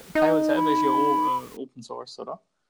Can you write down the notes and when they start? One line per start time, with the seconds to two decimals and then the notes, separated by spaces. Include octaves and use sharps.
0.15 D#4 D#5
0.56 B5